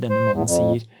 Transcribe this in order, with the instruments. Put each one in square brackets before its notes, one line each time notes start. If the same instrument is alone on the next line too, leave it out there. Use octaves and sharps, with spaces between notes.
[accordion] C5
E2
F2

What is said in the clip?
denne mannen sier'.